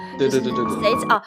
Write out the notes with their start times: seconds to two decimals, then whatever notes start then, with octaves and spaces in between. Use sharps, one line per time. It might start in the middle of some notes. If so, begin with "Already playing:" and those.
Already playing: F#3 A#5
0.13 C4
0.32 A3
0.51 D#3 C#6
0.65 B3 D6
0.79 C#6
0.88 F#3 D6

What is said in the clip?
对对对对对，谁啊？